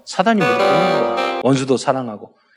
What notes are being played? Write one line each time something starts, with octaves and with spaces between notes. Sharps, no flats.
B3 C#5 B5 D6
G3 B3 F4 G#4
F4 A#4
C4 G4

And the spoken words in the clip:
사단이 무릎 꿇는 거예요. 원수도 사랑하고.